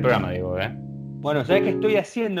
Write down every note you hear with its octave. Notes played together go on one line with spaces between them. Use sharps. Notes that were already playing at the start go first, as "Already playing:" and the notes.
Already playing: C#2 C#3 E3 G#3 D#4
B2 F#3 C#4 G#4